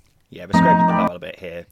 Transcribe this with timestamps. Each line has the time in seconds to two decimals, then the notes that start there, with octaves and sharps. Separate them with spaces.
0.53 F3 A3 C4 D#4 D#5 A#5
0.88 D5 G5 B5